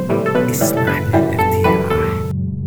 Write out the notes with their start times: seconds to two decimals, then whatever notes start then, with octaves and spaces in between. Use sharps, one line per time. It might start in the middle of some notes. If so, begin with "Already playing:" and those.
Already playing: B1 C5
0.09 A2 E3 G3
0.26 A4
0.35 B1 B4
0.61 A2 E3 G3
0.77 A4
0.87 G1 B4
1.13 F#2 E3 G3
1.39 G1 A4
1.64 F#2 E3 G3 B4
1.90 D#2 A4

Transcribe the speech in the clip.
اسمح للارتياح.